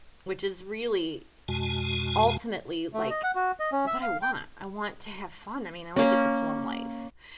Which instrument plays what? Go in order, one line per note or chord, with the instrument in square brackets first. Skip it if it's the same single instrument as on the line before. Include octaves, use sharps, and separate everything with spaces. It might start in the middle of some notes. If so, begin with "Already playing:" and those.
[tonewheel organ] F2 B2 G#3 F#4 G#5 A5
[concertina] A3
D#5
F#5
F#4
D#5
C#4
E5
F5
G5
[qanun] A#3 C#4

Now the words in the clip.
which is really ultimately like what I want. I want to have fun. I mean, I only get this one life.